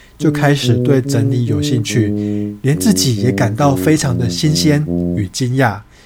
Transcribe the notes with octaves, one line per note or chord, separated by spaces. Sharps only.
D3
B2
C#3
D3
G#2
F#2
G2
F#2
F2
F2
F2